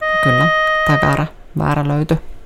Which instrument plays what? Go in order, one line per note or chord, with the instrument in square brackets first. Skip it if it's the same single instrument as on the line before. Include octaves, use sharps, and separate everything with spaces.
[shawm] D#5